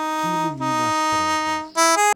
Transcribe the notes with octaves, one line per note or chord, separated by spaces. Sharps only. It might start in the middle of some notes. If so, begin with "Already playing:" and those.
Already playing: D#4
D#4
E4
G#4